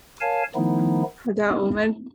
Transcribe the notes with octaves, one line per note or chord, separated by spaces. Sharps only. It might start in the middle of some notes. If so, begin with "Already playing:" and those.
A#4 C#5 F5 G#5 A5
D#3 F3 A3 B3 D#4 E4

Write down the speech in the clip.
好的，我们